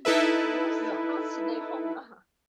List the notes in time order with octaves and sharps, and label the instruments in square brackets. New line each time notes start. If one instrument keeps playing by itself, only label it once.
[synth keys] D#4 E4 A4 B4 E5